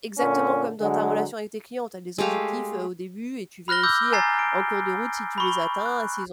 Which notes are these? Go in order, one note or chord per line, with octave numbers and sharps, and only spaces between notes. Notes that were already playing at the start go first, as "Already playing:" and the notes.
A#2 D3 C#4
D3 F#3 G#3
G#3 A3 G4 F5
B5 F6 F#6 A#6 G7
D6 E6 G6
G#5 A#5 A6 C7
D7
B5 C#6
F#6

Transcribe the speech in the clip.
exactement comme dans ta relation avec tes clients, tu as des objectifs au début et tu vérifies en cours de route si tu les atteins, s'ils